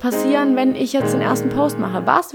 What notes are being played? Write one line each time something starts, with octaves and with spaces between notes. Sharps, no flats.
G#3 C4 D#4
A#2 D#3 G#3